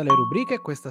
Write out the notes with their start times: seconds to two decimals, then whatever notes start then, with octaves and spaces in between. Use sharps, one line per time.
0.10 C#6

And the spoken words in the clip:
alle rubriche, questa